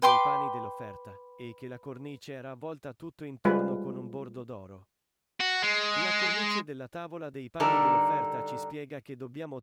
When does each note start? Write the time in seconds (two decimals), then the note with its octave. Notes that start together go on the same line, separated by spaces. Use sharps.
0.02 B4 G5 C6 D6
3.45 G3 G#3 F4 B4 C5
5.41 F#4
5.63 G#3
7.60 D3 G3 D4 D#4 A4 A#4